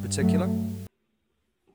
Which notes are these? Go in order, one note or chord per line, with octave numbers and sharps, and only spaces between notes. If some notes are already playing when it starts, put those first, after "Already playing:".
Already playing: G2
F#3 A3